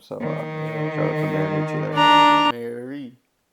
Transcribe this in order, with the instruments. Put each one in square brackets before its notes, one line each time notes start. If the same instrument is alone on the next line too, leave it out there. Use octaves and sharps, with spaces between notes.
[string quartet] D#3
[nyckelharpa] D4 A#5